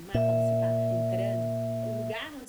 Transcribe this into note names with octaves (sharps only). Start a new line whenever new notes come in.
A#2 E5